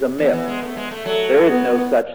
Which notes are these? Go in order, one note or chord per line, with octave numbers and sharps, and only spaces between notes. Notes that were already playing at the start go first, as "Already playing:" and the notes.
E3 B3
E3
G#3
A3
G#3
A3
F#3 A3
B3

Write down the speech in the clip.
a myth. There is no such